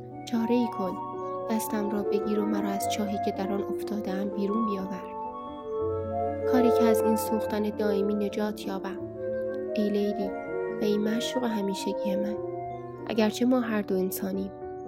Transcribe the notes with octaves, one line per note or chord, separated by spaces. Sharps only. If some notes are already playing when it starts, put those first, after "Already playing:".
F#5
A#5
C#6
C#6
C#5
A5
F4
A4
D#4
F5
C#5
F5
F4
F4
C5
F4
C#6
A5
A5
C#6
A4
C#5
F5
A4
C5
A5
C5
C5
A4
C5
F4
F4
F#4
C5
F#4
D#5
F5
A#4
F#4
A#4
D#5
A#5
A#5
C5
F4
F5
F4
A#4